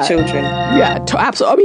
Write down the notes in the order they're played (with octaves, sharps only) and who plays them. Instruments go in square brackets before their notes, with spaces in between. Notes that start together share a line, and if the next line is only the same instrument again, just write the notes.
[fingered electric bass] D2 C3 G3 [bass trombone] F3 [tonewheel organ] F4 F6 A#6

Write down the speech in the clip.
to children. Yeah, to, absolutely.